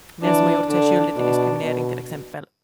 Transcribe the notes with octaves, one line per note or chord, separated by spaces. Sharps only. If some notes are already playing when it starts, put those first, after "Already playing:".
E3 D4
D3 D4
B2 D4
B2